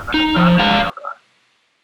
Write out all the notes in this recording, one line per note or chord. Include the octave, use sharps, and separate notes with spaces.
D#4
F3
G#3 F5